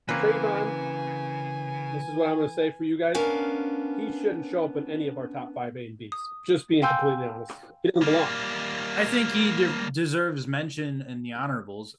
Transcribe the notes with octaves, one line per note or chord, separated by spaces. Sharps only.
C#3 E3 A#3 C4 B4 G#5
B3 C#4 D4 A#4 F5
D#6
F5 G5 G#5 C6 E6 G6
G3 A#3